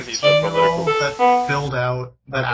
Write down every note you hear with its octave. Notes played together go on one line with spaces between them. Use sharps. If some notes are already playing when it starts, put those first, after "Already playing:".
D5
B4
A4
B3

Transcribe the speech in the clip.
He's a 15 year old that filled out that Okay.